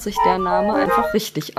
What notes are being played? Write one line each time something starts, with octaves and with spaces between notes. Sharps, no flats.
A4 G5 A#5 B5
D6
D#5 G#5
D4 G4 C#5 D#5
A#4 C5 G#5 D#6
D#5 F6